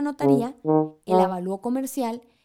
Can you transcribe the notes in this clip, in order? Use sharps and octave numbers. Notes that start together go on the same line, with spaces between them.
C#3
D#3
F#3